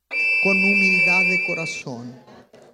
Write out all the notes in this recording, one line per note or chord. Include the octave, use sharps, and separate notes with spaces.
D7 E7